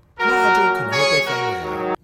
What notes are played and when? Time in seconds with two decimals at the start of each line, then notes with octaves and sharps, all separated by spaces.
0.19 A#2 F#3 F#4 A#4
0.90 G#4 C#5
1.25 F#4 A#4
1.61 G#2 D#3 F#3